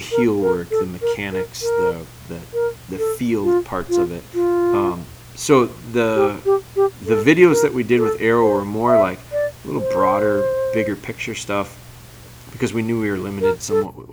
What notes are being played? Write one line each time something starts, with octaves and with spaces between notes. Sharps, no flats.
A#4
A#4
A4
A#4
A#4
A#4
A#4
A4
F4
F4
F4
G4
G4
G4
A4
A#4
A4
C5
E5
D5
C5
A#4
A4